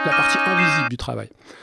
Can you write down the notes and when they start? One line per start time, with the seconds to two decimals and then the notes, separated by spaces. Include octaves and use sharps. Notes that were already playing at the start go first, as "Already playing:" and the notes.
Already playing: C#4 D#4
0.12 D6 F6 A#6 D#7
0.57 G6 C7 E7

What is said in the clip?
invisible du travail.